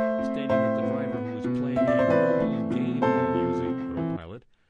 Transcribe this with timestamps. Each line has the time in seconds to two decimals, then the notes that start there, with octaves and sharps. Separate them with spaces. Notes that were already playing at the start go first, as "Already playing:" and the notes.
Already playing: A3 C5 E5
0.18 C4
0.49 A2 C5 E5
0.82 B3
1.13 B3
1.44 B2
1.76 C4 E5
1.88 D5
1.99 C5
2.07 E3 B4 D5
2.39 A3
2.71 B2
3.02 C3 A4 C5
3.33 F3
3.65 C4
3.97 E3